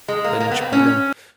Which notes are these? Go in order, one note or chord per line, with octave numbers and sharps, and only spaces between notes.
G#3
A#3
A#3
B3
C4
C#4